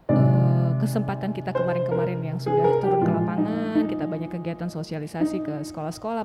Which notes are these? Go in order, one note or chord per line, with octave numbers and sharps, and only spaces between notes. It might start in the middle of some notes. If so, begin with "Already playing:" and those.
C3 D#3 G#3 D5
C5
A#4
G#4
A#4
G4
A#2 F3 G#3 F4
D#4
D#4
D#4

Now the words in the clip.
eh, kesempatan kita kemarin-kemarin yang sudah turun ke lapangan, kita banyak kegiatan sosialisasi ke sekolah-sekolah,